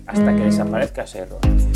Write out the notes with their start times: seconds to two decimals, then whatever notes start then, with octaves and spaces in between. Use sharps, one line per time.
0.15 G#2 E3 G#3